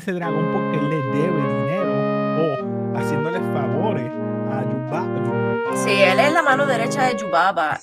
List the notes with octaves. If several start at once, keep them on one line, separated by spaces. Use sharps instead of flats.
C#3 G#3 C5
C#3 G#3
C#5
C#3 G#3 D#5
A#2 G3
A#4
A#2 G3 F4
D#4
A#2 G#3
A#2 G3 F4
A#4
C3 G3 C5
C3 D#3 G#3 C#5